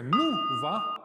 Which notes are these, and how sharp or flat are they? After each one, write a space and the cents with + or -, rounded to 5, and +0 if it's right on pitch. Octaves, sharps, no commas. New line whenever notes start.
D#6 -20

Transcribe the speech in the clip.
nu va